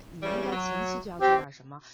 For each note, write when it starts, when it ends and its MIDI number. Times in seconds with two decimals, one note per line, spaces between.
0.23 0.52 49
0.23 0.52 52
0.23 0.52 55
0.53 0.96 54
1.21 1.41 60
1.21 1.35 67